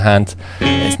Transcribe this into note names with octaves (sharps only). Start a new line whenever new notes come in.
F2 C3 C#4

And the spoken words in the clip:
hand. It's